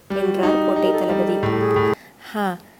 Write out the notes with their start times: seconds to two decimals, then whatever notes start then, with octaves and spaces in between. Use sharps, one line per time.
0.10 G3 G4
0.22 F#4
0.34 F4
0.43 D#4 F#4
0.76 D#4 G4
0.84 A#4
0.93 A4
1.09 G3
1.20 G#4
1.26 A4
1.43 A2 G#4
1.51 A4
1.59 G#4
1.76 A2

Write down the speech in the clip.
என்றார் கோட்டை தளபதி. ஹா